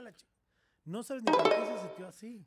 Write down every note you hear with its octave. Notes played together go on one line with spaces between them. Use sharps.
D#4
B4
E5
A4
D#5